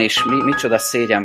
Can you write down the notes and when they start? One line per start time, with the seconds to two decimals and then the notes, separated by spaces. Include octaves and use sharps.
0.17 D#6
0.29 D#6
0.40 D#6
0.52 G#6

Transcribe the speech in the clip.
is, mi, micsoda szégyen